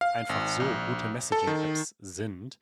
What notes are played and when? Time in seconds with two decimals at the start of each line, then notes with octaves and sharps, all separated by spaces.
0.01 F5
0.29 G#1
0.60 A#1
1.32 A4
1.47 D#3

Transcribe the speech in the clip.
einfach so gute Messaging-Apps sind.